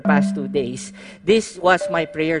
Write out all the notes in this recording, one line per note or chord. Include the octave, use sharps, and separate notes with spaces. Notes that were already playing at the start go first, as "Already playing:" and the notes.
G3
D5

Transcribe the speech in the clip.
past two days, this was my prayer.